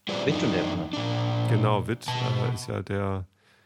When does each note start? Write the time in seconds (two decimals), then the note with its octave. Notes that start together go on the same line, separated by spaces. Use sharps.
0.09 G3 F4 G#4 B4 C5 D5
0.28 F#2 E3 D4 D#4
0.93 A#2 D4
2.08 B2 A5